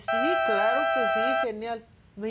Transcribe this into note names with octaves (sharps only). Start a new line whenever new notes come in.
E5 G5